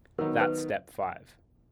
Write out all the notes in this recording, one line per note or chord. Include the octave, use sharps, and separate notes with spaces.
D#3 F#3 B3 D#4 A#4
B4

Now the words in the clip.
That's step five.